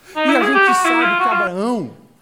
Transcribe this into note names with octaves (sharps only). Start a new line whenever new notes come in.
D#4
E4
G#4
G4
F#4
E4
F4
F#4
F4